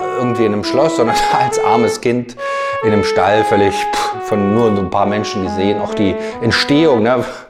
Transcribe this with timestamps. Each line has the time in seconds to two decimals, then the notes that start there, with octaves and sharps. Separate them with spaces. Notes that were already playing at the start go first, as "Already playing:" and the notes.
Already playing: F#4
0.63 E4
1.07 G#4
1.51 A4
2.39 C#5
2.82 A4
3.26 G#4
3.70 G#4
4.13 F#4
5.01 F#4
5.44 G#3
5.88 A3
6.32 B3